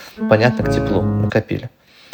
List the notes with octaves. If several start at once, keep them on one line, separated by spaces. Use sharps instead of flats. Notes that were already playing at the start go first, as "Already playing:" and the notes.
A3
A1 C#3
G#2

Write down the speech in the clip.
понятно, к теплу накопили.